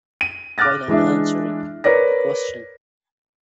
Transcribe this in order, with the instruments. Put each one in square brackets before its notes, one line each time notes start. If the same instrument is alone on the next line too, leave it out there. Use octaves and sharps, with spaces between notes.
[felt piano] D#7
D6 F6 F#6 A6 A#6
E3 G#3 D4 E5
A#4 B4 C#5 D5 A#6